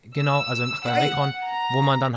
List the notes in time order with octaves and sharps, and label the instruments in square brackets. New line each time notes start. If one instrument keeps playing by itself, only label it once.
[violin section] E6
F#5
A#5